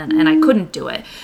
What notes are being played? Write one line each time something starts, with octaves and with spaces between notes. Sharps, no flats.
D#4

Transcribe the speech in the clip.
and, and I couldn't do it.